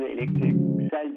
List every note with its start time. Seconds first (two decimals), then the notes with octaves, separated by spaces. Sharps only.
0.20 D3
0.28 F#3
0.35 C#3
0.43 F3
0.50 G#3